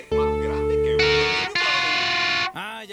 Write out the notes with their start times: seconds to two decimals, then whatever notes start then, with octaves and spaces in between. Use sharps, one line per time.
0.11 D2 A4
1.00 F#4 A#4
1.56 F4 F#4 C6